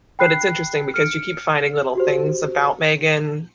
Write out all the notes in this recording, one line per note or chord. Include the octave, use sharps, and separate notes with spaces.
G5 B5 F#6 C7
F6 C#7 D7
F#4 G4 C5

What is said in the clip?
But it's interesting because you keep finding little things about Megan.